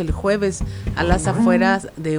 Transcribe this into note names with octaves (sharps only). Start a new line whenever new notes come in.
E2
G2
G2
E2
D#3
B2
A#3